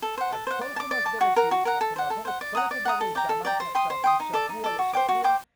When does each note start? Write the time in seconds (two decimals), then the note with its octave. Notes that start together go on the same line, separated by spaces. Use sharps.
0.02 A4
0.18 C5 F#5
0.32 A4
0.47 C5 F#5
0.61 D5
0.76 A5
0.80 D6
0.91 D5
1.06 A5 D6
1.21 F#4
1.36 A#4 F#5 A#5
1.51 F#4
1.65 A#4 F#5 A#5
1.81 A4
1.96 C5 F#5
2.10 A4
2.25 C5 F#5
2.41 D5
2.55 F#5 A#5 D#6
2.71 D5
2.85 F#5 A#5 D#6
3.01 A4
3.15 D5 G5 A#5
3.29 A4
3.45 D5 G5 A#5
3.60 C5
3.75 G5 C6 D#6
3.90 C5
4.04 G5 C6 D#6
4.20 D#4
4.34 A4 D5
4.49 D#4
4.64 A4 D5
4.79 F#4
4.93 C5 G5 D6
5.09 F#4
5.24 C5 G5 D6